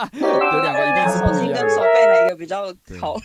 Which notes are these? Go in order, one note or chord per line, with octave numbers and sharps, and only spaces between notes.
C4 D#4 F#4 G4 C#5 D5
F#5 G5 C6 D6 E6
D5 G#5
F2 F3 F#3
G#4 A4 C#5
A#4 E5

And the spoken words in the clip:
有两个一定是不一样的。手背哪一个比较好？